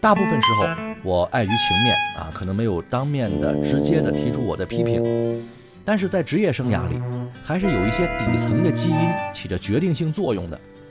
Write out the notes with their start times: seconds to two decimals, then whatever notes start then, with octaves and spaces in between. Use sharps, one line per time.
0.16 A3
0.43 C6
0.61 E3
0.78 A3
1.49 G#5
3.27 D2
4.72 A#2
6.64 B2
7.61 D1 E4 B4 F5
8.27 A#2 D#4
8.49 D5
8.91 D5 G5 A5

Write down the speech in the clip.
大部分时候，我碍于情面啊，可能没有当面的直接的提出我的批评，但是在职业生涯里，还是有一些底层的基因起着决定性作用的，